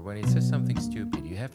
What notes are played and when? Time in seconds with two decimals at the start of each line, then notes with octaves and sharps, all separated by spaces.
0.23 B2 F#3
0.75 D1 A#3
1.13 E4